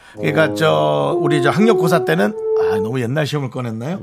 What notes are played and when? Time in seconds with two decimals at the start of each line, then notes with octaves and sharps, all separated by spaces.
0.16 G#2
1.11 F4
1.58 F#4
2.31 A4